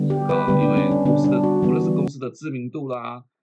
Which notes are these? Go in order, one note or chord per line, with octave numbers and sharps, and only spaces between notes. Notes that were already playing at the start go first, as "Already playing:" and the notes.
Already playing: D3 G3 B3
G4
B4
D3 G3 B3 G4
D4
C#4
D4
D3 G3 B3 D4
D4
F#4
E3 G3 B3